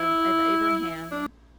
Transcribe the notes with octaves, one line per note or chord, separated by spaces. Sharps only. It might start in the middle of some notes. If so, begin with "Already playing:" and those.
Already playing: E4
D4